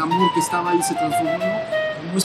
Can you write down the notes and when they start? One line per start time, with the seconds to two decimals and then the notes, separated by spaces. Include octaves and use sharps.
0.11 A#5
0.19 B5
0.34 A#5
0.49 A5
0.65 A5
0.80 G5
0.95 F5
1.11 F5
1.25 E5
1.41 E5
1.71 D#5